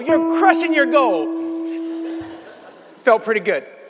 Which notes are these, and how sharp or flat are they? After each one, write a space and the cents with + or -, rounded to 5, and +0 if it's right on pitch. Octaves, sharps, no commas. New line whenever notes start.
E4 -5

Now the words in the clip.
You're crushing your goal. Felt pretty good.